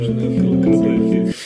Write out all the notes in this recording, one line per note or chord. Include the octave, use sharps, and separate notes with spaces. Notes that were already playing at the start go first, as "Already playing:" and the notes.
Already playing: B2
A3
C4
F#3
C4
E4
A3
A3
F#3